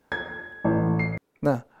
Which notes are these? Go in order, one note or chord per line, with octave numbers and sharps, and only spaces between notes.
G#6
A1
C7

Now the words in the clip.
那